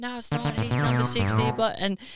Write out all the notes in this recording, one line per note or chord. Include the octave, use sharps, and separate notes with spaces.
D3
D3
A2
B2
D3
B2
G2
A2
B2